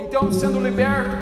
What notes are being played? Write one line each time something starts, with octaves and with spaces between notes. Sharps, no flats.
G#2 G3
F#3
G3
G#2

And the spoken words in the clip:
então sendo liberto,